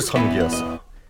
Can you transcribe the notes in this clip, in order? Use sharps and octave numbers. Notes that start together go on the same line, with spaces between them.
E2 C3 E3 B3 E5
F#5
D#5